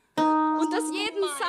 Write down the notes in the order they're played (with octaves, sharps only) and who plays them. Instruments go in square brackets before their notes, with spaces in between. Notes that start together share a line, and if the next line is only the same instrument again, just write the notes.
[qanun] D#4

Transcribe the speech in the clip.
Und das jeden gemein.